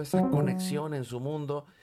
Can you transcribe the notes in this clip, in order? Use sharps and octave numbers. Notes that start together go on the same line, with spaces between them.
F#3
C4
D3
F#3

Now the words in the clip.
esa conexión en su mundo